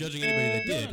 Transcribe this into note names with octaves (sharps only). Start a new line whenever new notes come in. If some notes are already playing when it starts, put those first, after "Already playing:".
A3 G#6 C#7 E7 G7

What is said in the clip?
judging anybody that did.